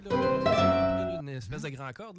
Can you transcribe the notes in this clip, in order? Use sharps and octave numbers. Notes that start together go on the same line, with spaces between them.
C3 G3 C4 B4
C5
E5
D5
F#2 F#3 C4 E5